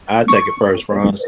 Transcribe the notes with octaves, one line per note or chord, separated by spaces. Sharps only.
C#6